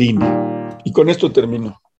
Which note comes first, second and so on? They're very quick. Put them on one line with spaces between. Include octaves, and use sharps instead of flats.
D#3 A#2 G3